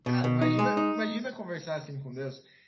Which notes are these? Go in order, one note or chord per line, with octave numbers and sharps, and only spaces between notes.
B2
B2
D#4
G#3
D#4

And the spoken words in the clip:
Cara, imagina, imagina conversar assim com Deus.